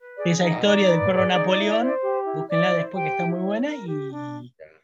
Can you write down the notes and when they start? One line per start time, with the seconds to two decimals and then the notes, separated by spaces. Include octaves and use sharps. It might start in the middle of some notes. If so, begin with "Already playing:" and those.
Already playing: B4
0.16 G#4 D5
0.39 D#4 D#5
0.62 D#4 D5
0.87 B4
1.10 G#4
1.32 D#4
1.55 E4
1.78 C5
2.02 G4
2.24 E4
2.48 E4 D5
2.71 C5
2.94 G4 G5
3.18 E4
3.41 C#5
3.64 A#4
3.87 G4
4.10 D4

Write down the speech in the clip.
esa Ah. historia del perro Napoleón. Búsquenla después que está muy buena y,